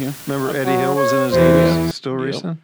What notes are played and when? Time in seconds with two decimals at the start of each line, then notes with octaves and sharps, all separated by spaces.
0.65 F#3
0.96 C#5
1.32 E2 E3 C5